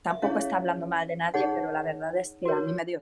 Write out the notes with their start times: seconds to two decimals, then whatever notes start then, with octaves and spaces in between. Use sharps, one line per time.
0.10 E5
0.22 C#4 E4 G#4 C#5 F5
1.34 D#4 G#4 C#5 F#5
2.45 F#4 A#4 C#5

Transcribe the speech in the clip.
Tampoco está hablando mal de nadie, pero la verdad es que a mí me dio